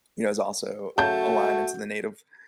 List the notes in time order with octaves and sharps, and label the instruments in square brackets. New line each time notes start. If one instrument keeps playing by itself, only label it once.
[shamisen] C#3 F#3 [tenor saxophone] A3 [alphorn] F#4 [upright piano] A5 G6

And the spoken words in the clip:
you know, is also aligned into the native